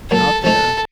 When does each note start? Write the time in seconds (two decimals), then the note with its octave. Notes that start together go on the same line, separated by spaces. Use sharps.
0.11 A#2 F#3 A#3 A4
0.44 F3 A3 D#4 A4